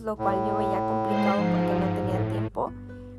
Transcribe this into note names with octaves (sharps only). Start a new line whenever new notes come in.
A2
G#3 C5 C7
G#2 F3
A2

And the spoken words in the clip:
lo cual yo veía complicado porque no tenía tiempo.